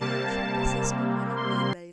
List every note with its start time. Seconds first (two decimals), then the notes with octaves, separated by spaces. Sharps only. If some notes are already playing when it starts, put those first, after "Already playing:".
Already playing: C3 G3 A#3 A5
1.36 C6